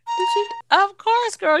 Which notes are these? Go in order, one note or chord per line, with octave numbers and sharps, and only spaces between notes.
A#5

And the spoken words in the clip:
Did she? Of course, girl.